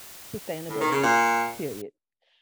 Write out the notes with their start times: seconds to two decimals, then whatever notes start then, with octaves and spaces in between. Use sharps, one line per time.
0.69 A2
0.81 D#3
0.92 C#3
1.03 A#2